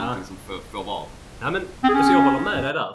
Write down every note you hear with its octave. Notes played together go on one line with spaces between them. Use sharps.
C4
G#4
C#4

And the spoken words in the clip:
någonting som får, får vara? Ja, men, alltså jag håller med dig där.